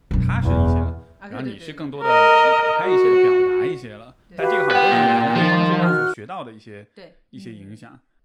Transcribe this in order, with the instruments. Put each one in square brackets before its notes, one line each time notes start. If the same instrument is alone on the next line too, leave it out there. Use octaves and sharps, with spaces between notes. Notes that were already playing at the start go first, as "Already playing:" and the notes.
[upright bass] E1 F#2
[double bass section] E2
[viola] A#4 D#5
F#4
[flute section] F#4 B4 F5 [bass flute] G4
[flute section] F4 G5 [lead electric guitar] B4 F#5
[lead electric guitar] A#2
[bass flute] D#3 [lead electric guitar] F3
[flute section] F#4 F6